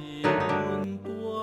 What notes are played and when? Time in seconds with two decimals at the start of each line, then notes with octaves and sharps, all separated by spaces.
0.24 D3 D#3 F#3 A3 D#4
0.40 D#4
0.49 D3 D4